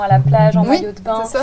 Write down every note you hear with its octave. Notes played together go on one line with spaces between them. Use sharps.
C3
C#3
D#3
F3